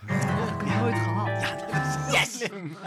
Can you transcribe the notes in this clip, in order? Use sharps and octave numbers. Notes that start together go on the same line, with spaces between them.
F#1 C#3 G3 G#3 A#6 C7
E1 E5 C6 F#6
A2 G3 D#4
A2 F4 A#5 A#6 C#7 D7
G4 D5 E5 G#5
D#2 D3 C4 E6 A6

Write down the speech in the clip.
Want Dan had ik hem nooit gehad. Ja, dat is heel slim.